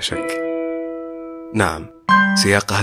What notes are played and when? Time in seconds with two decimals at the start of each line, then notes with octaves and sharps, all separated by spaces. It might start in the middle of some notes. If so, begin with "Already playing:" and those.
0.12 E4 B4
2.09 G3 C6 G6